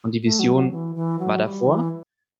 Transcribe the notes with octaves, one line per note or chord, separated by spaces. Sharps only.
A3
F#3
F#3
E3
E3
F#3
G3
E3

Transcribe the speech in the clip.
Und die Vision war davor.